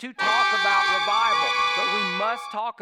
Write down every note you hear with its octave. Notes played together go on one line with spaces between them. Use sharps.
G4 G#5 C#6 D6
B4